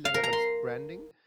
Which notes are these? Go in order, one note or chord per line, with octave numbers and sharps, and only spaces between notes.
F5
A#4
A#5
C6